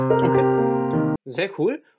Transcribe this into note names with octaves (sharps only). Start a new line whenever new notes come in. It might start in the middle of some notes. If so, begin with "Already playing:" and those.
Already playing: C3 C5
A#4
C3
G4
A#3
D#3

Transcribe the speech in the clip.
Okay, sehr cool.